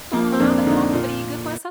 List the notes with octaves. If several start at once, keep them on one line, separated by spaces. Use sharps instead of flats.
F3 A#3
C4
F2 D4
D3 D#4
A#2 F4